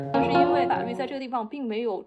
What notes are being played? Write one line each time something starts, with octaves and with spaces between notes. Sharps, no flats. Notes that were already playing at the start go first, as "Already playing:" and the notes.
Already playing: C#3
A#3 C#4
F2
C#4 F4
F#3
F#3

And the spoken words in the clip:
那是因为法律在这个地方并没有。